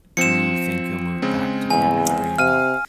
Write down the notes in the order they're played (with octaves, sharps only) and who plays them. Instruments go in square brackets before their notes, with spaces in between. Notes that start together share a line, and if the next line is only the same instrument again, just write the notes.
[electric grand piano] F3 C4 [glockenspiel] C#7 E7
[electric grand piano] C#3 G#3 C4
[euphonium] E2 [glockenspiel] G#5
[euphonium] C3 [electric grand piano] F5 D#7 [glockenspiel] F6